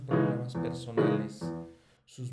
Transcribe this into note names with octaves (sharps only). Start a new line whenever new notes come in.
C#3 E3 G#3 D#4
E2
C#3 E3 G#3 D#4
E2